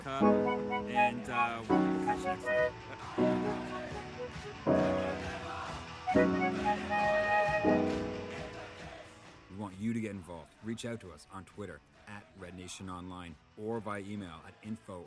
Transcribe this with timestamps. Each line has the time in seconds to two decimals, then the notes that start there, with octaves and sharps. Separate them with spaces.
0.20 G#2 G#3 B3 D#4 G#5 C#6
0.45 F#5 B5
0.69 F#5 B5
0.94 D#5 G#5
1.32 G#5 C#6
1.69 D#3 F#3 C#4 F#5 B5
2.06 D#5 G#5
2.24 C#5 F#5
2.43 B4 D#5
3.17 B2 F#3 D#4
3.42 G#4
3.67 F#4
3.91 G#4
4.17 B4
4.41 G#4
4.66 F#2 C#3 B3 D#4 G#4 C#5
6.07 F#5
6.15 G#2 F#3 C#4 B4 D#5
6.32 D#5
6.39 C#5 F#5
6.64 D#5 G#5
6.89 D#5 G#5
7.63 F#2 D#3 G#3 B3